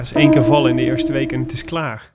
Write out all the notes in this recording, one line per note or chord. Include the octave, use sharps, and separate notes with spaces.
D#4 E4